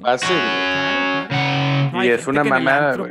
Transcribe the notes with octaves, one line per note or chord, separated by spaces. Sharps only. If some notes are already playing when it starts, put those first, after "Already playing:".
C#4 F#4
C#3 F#5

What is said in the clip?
Fácil, claro, güey. Claro, claro. Y hay es una que en el mamada, antro- güey.